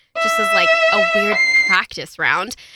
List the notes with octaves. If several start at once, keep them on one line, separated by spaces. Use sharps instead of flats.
E5
C7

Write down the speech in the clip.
just as like a weird practice round.